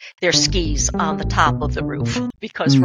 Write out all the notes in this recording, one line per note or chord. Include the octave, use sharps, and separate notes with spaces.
D3
G1
G#1
B1
G3
G3
A1
B2
B1
D3
A#2
B3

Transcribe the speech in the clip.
their skis on the top of the roof because mm-hmm.